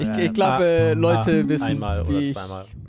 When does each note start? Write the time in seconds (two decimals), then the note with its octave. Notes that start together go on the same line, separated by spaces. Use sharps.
0.04 A3
0.78 A2
1.32 G#3
1.44 C#4
1.88 E2